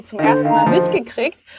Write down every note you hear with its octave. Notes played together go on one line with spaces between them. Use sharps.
D#3
D3 C5
D#3 F5 A#5
F3 C5